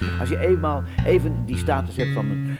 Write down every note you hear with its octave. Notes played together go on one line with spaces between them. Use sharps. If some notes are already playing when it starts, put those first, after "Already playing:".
F2
A#1
F2
C#3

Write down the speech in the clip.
Als je eenmaal even die status hebt van een